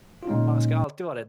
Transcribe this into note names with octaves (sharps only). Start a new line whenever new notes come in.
F4
A#2 G#3 C#4 D#4